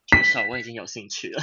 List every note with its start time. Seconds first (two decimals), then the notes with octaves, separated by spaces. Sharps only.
0.12 B6